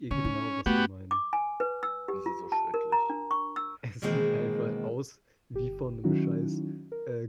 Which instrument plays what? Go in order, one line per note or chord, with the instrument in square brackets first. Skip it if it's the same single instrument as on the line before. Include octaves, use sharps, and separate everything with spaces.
[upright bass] D3 [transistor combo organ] C#4
[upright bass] D#4
[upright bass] A3 [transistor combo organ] B3 F#4 G4
[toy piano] D6
G#5
B4
E6
G4
F4
A5
A#4
A#5
D4
C#6
E6
[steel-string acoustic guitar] B2 D#3 E3 G#3 A#3 C4
[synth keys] G1 G4
D#3 F#3 C#4 D#4 E4 F#4
A#4